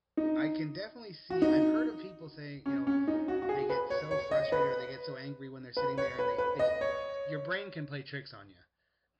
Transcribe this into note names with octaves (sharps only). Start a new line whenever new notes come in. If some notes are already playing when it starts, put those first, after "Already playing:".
D#4
F#4
D#4
C#4
C#4
D#4
F#4
F#4
G#4
B4
C#5
C#5
D#5
B4
B4
C#5
B4
B4
D#5
C#5